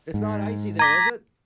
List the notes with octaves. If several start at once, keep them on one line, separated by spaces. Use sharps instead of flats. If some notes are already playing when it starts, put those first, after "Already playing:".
G#2
A#5 D6 G#6 A#6 B6